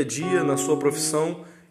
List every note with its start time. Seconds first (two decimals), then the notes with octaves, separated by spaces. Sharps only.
0.22 C#3 F#4
0.84 D#3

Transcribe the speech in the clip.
a dia, na sua profissão